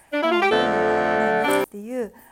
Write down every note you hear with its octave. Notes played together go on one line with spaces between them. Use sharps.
D4
E4
F4
G4
F2 D3 A3 A4
C3 G3 D4